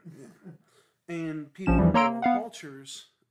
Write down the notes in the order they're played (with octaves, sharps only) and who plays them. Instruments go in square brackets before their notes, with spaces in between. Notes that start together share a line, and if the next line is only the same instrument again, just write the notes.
[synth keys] A#1 F3 C#4 E7
E2 E3 F3 G3
A#3 C#5 A#5 C6 E6 D7
A#3
B3 F5 F#5